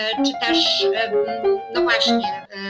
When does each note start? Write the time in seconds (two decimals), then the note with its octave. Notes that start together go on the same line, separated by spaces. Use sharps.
0.13 G#5
0.18 C#4 G5
0.34 F5
0.42 G5
0.49 E4 F5
0.66 E5
0.81 G4 C#5
0.97 F5
1.12 G#4 C#5
1.28 F5
1.44 G4 G5
1.76 F4 E5
1.91 C#5
2.07 A#3 F5
2.24 G#5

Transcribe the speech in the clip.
czy też no właśnie